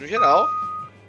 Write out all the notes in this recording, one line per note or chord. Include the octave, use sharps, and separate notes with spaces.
D#6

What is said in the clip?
no geral,